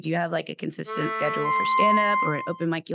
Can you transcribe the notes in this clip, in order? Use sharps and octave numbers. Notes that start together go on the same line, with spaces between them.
A3
C6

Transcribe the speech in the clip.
Do you have like a consistent schedule for stand up or an open mic you